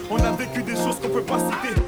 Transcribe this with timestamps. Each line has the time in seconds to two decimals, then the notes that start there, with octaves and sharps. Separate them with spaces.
0.11 F3 A#3 D#4
0.40 C3
0.69 F3 A#3 D#4
0.97 C3
1.26 F3 A#3 D#4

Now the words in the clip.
On a vécu des choses qu'on peut pas citer.